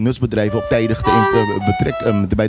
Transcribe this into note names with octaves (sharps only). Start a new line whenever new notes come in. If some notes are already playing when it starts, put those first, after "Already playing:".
D5
G4 B5
A#5
F#5
E5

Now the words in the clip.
nutsbedrijven op tijdig te in- eh, betrek, eh, erbij